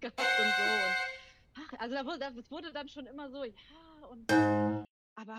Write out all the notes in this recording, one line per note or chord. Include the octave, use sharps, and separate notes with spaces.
C5 F#5
G#2